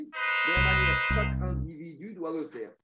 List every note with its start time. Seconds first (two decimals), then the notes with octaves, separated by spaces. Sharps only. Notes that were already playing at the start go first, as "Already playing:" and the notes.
0.15 D#4 B4 C5
0.57 C2
1.10 C2